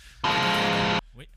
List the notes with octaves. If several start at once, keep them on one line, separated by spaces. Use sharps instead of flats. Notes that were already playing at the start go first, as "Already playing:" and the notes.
F3 G#3